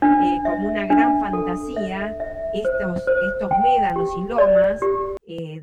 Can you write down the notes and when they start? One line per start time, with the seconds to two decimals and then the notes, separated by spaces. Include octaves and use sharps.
0.02 D4
0.45 E5
0.90 D4
1.33 A4
1.76 E5
2.20 E5
2.65 C5
3.07 C5
3.51 G5
3.96 G4
4.38 D5
4.82 G4